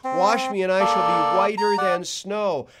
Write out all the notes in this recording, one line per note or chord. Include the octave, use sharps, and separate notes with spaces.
C4
A#3 A4 D5
A#5
D5 F#5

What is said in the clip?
Wash me, and I shall be whiter than snow.